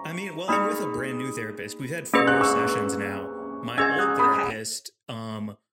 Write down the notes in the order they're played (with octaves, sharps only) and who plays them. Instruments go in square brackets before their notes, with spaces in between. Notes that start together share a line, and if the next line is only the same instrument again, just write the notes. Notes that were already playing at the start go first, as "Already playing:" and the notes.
Already playing: [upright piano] A#5 C#6
[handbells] A#3 D#4 G#4 [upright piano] B5 D#6
[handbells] A#3 C#4 G#4 B4 [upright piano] E6
[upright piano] F#6
C#6 E6
[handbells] C#4 G#4 D#5 G#5 [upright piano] E6 G#6
[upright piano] D#6 F#6
B5 D#6